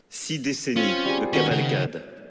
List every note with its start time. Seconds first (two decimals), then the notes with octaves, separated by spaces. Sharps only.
0.76 C4 C#4 F4
1.05 G3 G#4
1.33 D#3 C#4 F#4 C#5
1.51 C#3